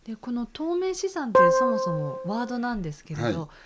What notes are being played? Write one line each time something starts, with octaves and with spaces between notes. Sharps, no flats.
C5